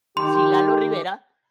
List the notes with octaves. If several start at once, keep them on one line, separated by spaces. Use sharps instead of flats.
D#3 G4 C6